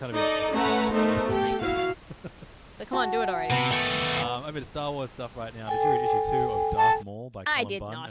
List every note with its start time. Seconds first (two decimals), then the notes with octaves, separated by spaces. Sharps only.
0.14 D#4 A4 D5 D#5
0.54 A3 C#4 B4 F#5 A#5
0.93 A3 B3 D#4 A#4 C5
1.30 G4 A4 G5
1.60 E4 F#4 F5
2.93 F#4 A5
3.50 C3 B3
3.71 D#3 A3 G5 G#5
5.67 A4 G5 G#5
6.78 A5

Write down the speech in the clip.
kind of in every cover of this series so far. But come on, do it already. Um, over to Star Wars stuff right now. Did you read issue two of Darth Maul by I Cullen did Bunn not.